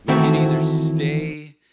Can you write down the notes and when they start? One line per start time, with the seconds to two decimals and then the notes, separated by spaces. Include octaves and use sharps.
0.08 D#3 E3 A3 C4 E4 F#4